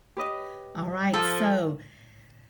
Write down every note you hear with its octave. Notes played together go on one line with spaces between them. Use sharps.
G4 B4 D#5
F3 A4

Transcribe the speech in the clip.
All right. So